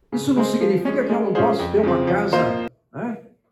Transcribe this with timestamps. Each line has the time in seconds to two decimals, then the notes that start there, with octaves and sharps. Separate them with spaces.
0.12 C#3
0.37 G#3 C4
0.61 F3
0.85 G#3 C#4
1.09 G#3
1.35 C#4 F4 G#4 C5
1.59 F2
1.83 C#3 F3 C4
2.07 F3
2.32 A#3 F4 C5 D#5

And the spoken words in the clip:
Isso não significa que eu não posso ter uma casa né,